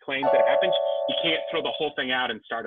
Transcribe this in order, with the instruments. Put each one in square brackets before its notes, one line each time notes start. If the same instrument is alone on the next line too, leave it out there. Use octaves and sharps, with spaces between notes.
[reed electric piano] C#5 D5 E5 F#5 A5